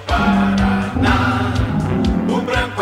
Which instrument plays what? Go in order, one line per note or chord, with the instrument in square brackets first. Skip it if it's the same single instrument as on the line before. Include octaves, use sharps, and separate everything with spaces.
[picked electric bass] F#1 G3 G#3
F2 A2 B3 C4
C#2 G2 D#3 G#3
F3 F#3 A3 C4